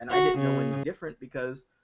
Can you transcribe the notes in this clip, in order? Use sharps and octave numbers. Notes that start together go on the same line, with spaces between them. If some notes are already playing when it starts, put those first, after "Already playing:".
F#4
C#3